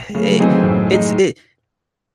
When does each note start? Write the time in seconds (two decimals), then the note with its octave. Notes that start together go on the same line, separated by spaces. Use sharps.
0.09 G#3
0.15 C#3 F#3 A3
0.31 F#3 A3
0.39 E3 G#3 C4 D#4 G#4
0.47 D#3 F#3
0.63 A2
0.87 G#3
0.92 D#4